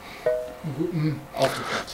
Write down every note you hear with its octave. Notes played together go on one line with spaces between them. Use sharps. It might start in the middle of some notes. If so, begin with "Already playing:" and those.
B4 D#5